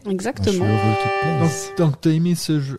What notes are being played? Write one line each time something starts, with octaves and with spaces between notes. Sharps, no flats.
G4 D5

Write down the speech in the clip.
Je suis Exactement. heureux qu'il te plaise. Donc, donc t'as aimé ce jeu?